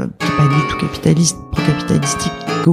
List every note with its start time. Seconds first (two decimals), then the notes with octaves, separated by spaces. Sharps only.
0.20 C3 D4 D#4 G#4 C#5
0.50 F#4 A#4
1.56 F3 A#3 D4 E5
2.02 C#3 C#5 G5
2.19 A#5
2.47 A2 E3 D4 G#4 G#5 A#5